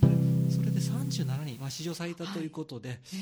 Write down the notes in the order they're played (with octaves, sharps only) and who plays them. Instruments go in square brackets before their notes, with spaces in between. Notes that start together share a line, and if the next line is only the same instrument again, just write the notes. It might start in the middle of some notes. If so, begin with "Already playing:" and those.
[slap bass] C3 E3 G3